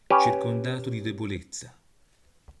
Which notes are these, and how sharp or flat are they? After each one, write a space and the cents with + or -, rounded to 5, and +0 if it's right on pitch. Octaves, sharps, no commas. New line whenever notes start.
C#4 +0 G4 +0 B4 +0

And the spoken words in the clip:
circondato di debolezza.